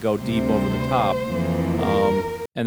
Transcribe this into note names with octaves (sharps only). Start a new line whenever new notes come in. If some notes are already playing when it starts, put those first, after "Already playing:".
D2 C3 G3 C4 C5
F2 E3 A#3
A#4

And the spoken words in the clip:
go deep over the top. Um, and